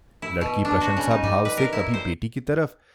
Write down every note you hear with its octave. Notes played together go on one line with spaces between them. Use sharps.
E4
B2
D4
F#4
C#3
D#4
G3
B4
A#4
E4
C5